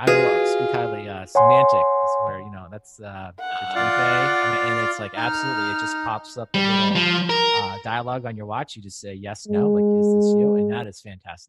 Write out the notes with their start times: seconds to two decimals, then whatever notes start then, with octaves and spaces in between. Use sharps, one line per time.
0.07 F4 F#4 G#4 B4 D#5
1.35 C#5 F#5 G#5 C6
3.40 F#5
3.75 F4 D5 F5
5.16 D#4 F6
6.54 G3
6.96 F3
7.30 A#4
9.48 G#3